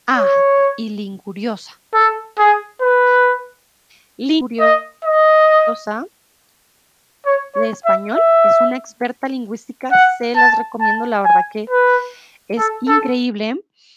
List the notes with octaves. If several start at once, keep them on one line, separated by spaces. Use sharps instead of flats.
C#5
A4
G#4
B4
D#5
D#5
C#5
C#5
E5
E5
F#5
A5
A5
G#5
B4
A4
A4